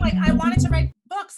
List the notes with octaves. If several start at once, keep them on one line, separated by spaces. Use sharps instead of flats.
E1 A3
F#3
D1 F#3 A#3 B3
A#3 B3
F#2 C#3 B3 C4
C#2 C3